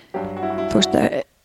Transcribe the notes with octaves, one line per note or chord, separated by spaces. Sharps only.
G2 F#3 G4
F#4
E4
F#4
E4
F#4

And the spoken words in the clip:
þú veist, eh,